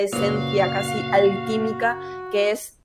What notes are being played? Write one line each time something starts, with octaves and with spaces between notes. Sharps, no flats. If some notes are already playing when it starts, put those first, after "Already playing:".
F#2 A#2 C#3 F#4 B4 F5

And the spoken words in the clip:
esencia casi alquímica que es